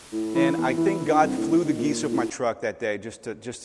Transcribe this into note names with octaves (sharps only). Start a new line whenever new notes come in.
A2
E3
E2
E3
D3
C2
A2
D#3
A#2
A2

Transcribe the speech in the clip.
and I think God flew the geese over my truck that day just to, just